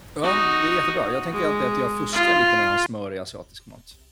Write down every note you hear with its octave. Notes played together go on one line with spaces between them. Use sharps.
D#4 F#4
G#3
F4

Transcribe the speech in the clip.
Ja, det är jättebra. Jag tänker alltid att jag fuskar lite när jag har smör i asiatisk mat.